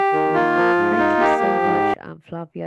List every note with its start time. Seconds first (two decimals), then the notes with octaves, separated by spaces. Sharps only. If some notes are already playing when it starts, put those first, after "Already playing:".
Already playing: G4
0.13 D#3
0.34 A#3 F4
0.56 F3
0.77 G#2
0.98 D#4
1.20 A#3 G4
1.41 F3
1.63 G#2